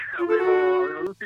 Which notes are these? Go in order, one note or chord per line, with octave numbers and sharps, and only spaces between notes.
F4
A4
F#4